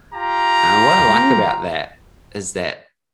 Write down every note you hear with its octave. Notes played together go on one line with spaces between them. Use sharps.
F4 G4 A#5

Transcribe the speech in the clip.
and what i like Mm. about that is that